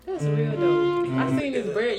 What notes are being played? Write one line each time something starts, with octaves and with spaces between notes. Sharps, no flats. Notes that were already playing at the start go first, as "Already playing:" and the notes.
D3
F4
C3